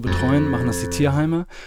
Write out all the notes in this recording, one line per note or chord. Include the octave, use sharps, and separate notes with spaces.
F2